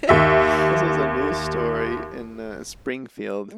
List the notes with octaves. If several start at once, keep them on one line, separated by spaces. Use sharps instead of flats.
D#2 E5